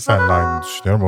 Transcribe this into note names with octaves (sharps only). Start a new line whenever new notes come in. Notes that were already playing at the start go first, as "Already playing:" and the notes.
C#4
B4
F#4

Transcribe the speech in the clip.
Seninle aynı düşünüyorum.